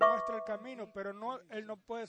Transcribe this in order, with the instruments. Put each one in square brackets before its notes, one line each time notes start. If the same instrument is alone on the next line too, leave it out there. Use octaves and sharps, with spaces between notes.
[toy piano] B4 E5 C#6 D6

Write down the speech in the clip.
muestre el camino, pero no, él no puede